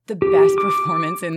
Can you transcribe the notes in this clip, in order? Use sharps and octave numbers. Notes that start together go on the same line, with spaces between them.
G4
D6